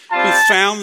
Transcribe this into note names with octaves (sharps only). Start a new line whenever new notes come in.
G3 C4 F4 A5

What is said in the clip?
who found